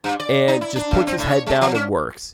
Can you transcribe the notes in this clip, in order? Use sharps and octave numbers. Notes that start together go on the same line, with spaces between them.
G2
D5
D#4
E4
D4
E2
C4
A2
C#5
G#3
F3
C#4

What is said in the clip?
and just puts his head down and works.